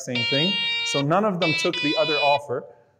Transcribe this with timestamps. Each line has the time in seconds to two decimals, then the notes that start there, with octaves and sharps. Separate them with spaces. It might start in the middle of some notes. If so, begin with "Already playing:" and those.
0.16 A#4
1.42 E4
1.74 B4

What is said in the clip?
same thing. So none of them took the other offer